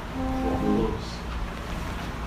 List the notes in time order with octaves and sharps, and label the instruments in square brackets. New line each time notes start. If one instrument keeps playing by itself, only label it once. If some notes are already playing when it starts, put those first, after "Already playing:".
[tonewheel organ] F2 [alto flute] C4
[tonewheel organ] D#3 G#3 D#4 G#4